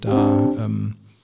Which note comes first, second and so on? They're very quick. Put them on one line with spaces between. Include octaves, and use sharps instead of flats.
G4 C4 D4